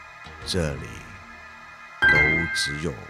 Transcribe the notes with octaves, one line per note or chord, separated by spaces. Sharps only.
G6
B6
C7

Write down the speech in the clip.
这里都只有